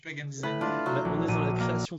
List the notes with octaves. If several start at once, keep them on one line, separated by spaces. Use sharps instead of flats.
A2 B4 B5
D4 F4
F#3
A#1
A#1 A#2 D#7
A#3